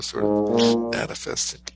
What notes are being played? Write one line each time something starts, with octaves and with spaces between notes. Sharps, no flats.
G#2
A#2